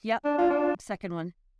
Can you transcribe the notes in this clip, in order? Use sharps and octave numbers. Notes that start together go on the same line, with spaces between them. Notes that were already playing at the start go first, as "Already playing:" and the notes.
D4
F4
D4